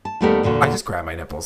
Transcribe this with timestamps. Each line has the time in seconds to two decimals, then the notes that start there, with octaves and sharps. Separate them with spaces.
0.05 A5
0.21 D#2 G3 A3 B3 G4 A#4
0.43 E2 A#2 D3 F#4